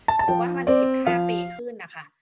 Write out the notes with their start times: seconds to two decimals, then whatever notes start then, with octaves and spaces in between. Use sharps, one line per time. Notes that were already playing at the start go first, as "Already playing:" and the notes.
0.08 A5
0.19 A5
0.28 F3 G5
0.67 C4 D5
1.07 F3 F5